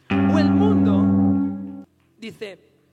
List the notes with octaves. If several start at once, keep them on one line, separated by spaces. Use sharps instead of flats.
G2 C#4